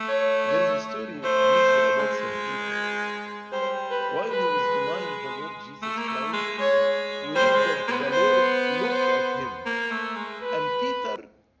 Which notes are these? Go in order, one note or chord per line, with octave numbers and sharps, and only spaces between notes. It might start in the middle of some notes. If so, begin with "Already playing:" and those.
Already playing: A3
C#5
C#5
A3 C5
G#3
G3 C5
B4
G#3 B4
A3
A#3
A3
G#3
G#3 C#5
G3 C5
G#3
A#3
B3
C5
C5
A#3
A3
G#3
B4